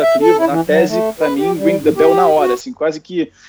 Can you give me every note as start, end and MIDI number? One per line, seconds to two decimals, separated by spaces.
0.01 0.16 76
0.21 0.37 69
0.37 0.45 64
0.50 0.61 52
0.68 0.85 54
0.88 1.09 57
1.20 1.34 71
1.37 1.51 67
1.57 1.76 55
1.81 1.90 44
1.96 2.30 67
2.40 2.54 66